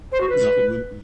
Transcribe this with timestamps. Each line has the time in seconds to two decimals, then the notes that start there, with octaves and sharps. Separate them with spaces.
0.12 C5
0.21 F#4
0.29 B4